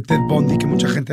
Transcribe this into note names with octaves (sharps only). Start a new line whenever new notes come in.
A#1 A#5
A#2 F#3 B3
A#1
A#2 F#3 B3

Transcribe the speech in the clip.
Ted Bundy, que mucha gente